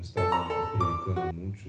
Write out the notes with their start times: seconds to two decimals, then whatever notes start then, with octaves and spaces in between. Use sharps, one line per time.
0.17 A4
0.32 A#5
0.50 A4
0.80 D6
1.16 F#4